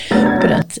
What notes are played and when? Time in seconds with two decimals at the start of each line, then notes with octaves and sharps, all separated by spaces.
0.11 D2 C#3 F#3 B3 D4 A6
0.26 G#6
0.41 A6